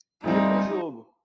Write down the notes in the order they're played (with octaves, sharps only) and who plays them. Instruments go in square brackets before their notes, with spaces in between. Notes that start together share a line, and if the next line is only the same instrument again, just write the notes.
[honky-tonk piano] D2 F3 C4 [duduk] G3 [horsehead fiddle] D#4